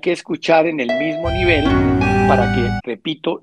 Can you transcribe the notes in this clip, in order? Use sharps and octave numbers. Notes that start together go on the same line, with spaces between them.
E5
D1 G1 G5
A1 F#2 D#3 B3 C#4 F#4
G3 G4 G#5
F#5